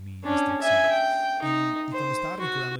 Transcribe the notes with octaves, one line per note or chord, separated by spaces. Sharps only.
C#4 D4
E5 G#5
G5
D#4
C5
F#4